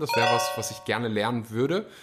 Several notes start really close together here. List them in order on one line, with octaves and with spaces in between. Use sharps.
A#5 C#5 D5 F#5 C#6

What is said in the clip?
Das wäre was, was ich gerne lernen würde.